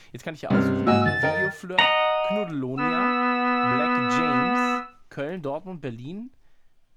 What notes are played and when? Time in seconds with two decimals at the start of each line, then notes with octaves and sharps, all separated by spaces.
0.50 C#2 G2 C3 G3 F6
0.87 G#2 G#3 A#3 F#4 D#5 G#5 E6
1.06 F#2 D#3 A6
1.23 A#4 D#5 G5
1.79 D#5 F#5 A#5
2.77 B3 E6